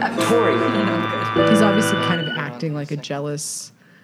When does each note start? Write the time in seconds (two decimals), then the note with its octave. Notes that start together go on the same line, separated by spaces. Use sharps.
0.18 A2 E4 C5 D6
1.36 E3 D5 F#6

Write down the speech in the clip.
Tori. no, I'm good. He's obviously kind of acting like a jealous